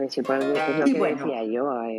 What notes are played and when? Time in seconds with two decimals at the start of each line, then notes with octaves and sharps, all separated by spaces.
0.25 C5 C#5
0.41 F4 D#5
0.55 D#3 B4 G5